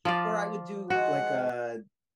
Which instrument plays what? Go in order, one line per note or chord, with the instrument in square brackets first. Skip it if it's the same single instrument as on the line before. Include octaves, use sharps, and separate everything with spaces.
[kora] F3 F4 D5
[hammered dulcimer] D#3 F3 G#3 [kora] F#4 [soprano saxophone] F#5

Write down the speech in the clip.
or I would do like a